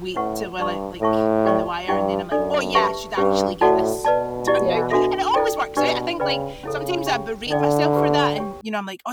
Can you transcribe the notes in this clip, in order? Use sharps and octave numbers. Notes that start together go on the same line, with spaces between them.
A2 C#4 E4 B4 F#5 C#6
G2 G4 D5 A5 C#6
A2 A4 E5 A5 C#6
G4 D5 G5 C#6
G2 E4 G4 D5 G5
F#2 D4 A4 D5
G4 B4 E5 A5 C#6
G2 C#4 G4 B4
A2 F#4 A4 D5 F#5 A5
B2 B4 D5 A5
E4 G4 D5
D4 F#4 A4 E5
E4 A4 D5 G5
B2 D4 G4 B4 D5
C#3 B4 D5 G5 B5
C#3 C#4 E4 A4
G4 C#5 G5
D3 C#4 E4 A4 D5 G5
G4 B4 F#5 B5
G4 C#5 G5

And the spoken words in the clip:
wait till we're like, like on the wire, and then I'm like, oh yeah, I should actually get this done yeah. now. And it always works out. I think like sometimes I berate myself for that, and you know, I'm like, oh,